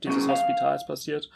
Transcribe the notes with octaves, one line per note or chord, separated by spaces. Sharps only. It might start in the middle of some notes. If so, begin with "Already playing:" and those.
F#2 C#3
F5